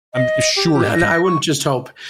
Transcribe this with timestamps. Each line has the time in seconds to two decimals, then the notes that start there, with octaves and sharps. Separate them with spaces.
0.13 D#5
0.56 G4
0.73 G4
0.93 A#6
1.23 C#6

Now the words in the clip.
I'm sure, and I wouldn't just hope.